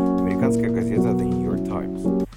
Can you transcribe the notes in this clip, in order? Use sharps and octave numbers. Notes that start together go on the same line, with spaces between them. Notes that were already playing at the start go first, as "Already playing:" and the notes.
Already playing: F#3 A#3 C#4 F#4
A#2 A#3 E4 A#4
B2 F#3 B3 F#4 A#4
F#3 C#4 E4
F#3 A#3 C#4 G4